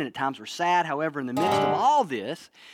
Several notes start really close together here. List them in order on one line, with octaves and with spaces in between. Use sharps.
G#3 F#3 G2 D3